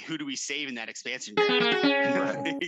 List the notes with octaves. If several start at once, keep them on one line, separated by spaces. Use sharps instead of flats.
G#4
B3
A#3
F#4
C#4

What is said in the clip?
Who do we save in that expansion draft? Right.